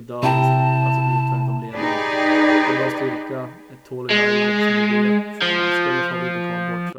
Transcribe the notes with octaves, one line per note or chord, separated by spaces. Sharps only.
C3 E4 G5 A5 A#5
D#4 G4 G#4 B4 D5
G#3
F3